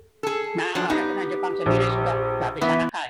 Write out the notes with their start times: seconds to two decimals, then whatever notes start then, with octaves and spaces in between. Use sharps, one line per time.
0.23 G#4 A4
0.75 F3 F#3 D4
0.90 B3 D#4 G4
1.66 A#1
2.61 E3 B3 E5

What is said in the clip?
Nah, oleh karena Jepang sendiri sudah kehabisan akal